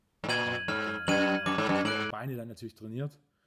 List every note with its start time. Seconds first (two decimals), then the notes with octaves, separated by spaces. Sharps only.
0.24 G#2
0.29 A#2 G#6 D#7 F#7
0.68 G#2 F6
1.07 F#2 G#6 D#7 F#7
1.46 F#2 D6
1.58 G#2
1.69 F#2
1.85 G#2 F#6 D7 F#7